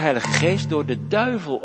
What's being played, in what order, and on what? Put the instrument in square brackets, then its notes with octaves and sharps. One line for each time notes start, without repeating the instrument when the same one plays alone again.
[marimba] G#2 D3 A3 A#5 F#6